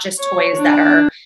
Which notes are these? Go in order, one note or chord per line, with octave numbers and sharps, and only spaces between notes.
C#5
D4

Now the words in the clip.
just toys that are,